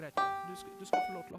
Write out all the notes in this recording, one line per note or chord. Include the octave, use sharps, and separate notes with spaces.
G4
F#5